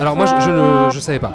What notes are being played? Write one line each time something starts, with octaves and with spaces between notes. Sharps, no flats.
C4
C4